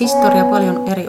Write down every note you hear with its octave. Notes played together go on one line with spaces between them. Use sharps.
B3 C#4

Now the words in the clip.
historia, paljon eri